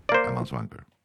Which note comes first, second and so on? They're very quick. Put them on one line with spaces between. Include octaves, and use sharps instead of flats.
D5 A#3 C5